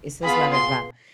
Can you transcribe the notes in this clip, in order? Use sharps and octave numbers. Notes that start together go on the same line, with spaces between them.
B3 F4 G#4 B5
C6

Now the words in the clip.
Esa es la verdad.